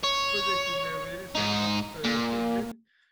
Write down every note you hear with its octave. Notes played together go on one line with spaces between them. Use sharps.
C#5
G#2 D#4
A#2